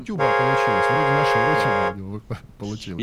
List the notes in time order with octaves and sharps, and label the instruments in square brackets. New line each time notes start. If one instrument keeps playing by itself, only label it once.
[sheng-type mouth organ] G#4 A#4 C5 C#5 F5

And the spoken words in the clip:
Рутюба получилось. Вроде нашего Рутюба да. получилось.